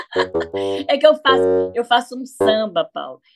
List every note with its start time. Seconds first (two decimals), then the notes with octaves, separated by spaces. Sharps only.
0.15 F#2
0.34 E2
0.53 G2
1.28 F#2
2.40 G2